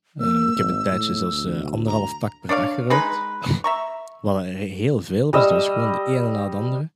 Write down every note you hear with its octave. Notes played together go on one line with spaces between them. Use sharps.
A#3 E6
G#1
A2
D2
A#5
D4 C#5 D5 F5
G#3 D#4 B4
E5 A#5 C#6
G3 D#5 E6